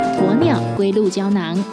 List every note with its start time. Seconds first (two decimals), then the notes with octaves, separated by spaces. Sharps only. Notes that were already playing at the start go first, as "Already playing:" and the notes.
Already playing: C3 F5
0.17 D#3 A#3 D#4
0.41 A#2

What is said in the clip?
鸵鸟龟鹿胶囊。